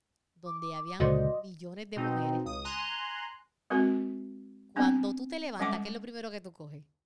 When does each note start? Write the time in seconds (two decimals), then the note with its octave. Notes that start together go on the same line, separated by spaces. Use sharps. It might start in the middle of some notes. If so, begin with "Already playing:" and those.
0.46 D6
1.00 C#2 A#2 D3 F#4 C5 D5 D#5
1.96 B2 C4 D#4
2.45 C#2 D#6
2.64 G#5 A#5 C6 F#6
3.70 G#3 C4 F#4 A#4
4.76 B3 C4 D4
5.59 G3 G#3 C#4 E5 F#5 D6